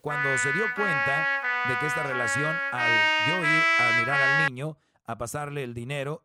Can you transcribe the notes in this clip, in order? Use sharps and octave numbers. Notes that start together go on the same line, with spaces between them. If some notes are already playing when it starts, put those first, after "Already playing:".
B3
C#4
B3
C#4
D#4
E4
C#4